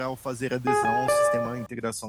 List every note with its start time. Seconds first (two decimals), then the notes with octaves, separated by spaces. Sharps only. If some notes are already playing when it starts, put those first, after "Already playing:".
0.67 G#4
0.85 G#5
1.08 D5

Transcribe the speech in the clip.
ao fazer adesão ao sistema de integração